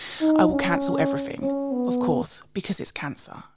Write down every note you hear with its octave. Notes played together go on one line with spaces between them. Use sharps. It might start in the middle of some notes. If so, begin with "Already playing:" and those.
D#4
C#4
C#4
B3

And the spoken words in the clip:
I will cancel everything of course, because it's cancer.